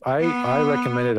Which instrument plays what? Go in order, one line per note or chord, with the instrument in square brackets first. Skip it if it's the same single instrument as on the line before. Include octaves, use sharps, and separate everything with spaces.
[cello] B3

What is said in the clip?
I I recommended